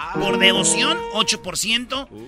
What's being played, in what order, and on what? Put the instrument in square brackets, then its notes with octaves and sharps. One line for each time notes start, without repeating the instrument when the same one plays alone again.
[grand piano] D#3 F#3 [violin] A#4
[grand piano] F#3 A#3
F#3 A#3
E3 G#3
[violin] A#4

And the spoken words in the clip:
por devoción 8%